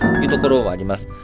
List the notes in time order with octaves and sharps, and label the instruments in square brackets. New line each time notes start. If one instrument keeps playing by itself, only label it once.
[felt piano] A1 A2 F#3 A#3 C#4 A6
G#6
G#6
E6